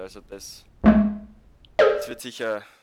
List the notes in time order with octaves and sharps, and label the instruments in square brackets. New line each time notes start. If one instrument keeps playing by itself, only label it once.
[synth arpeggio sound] A#1 G#3 A3
G#4 A4 C5 D5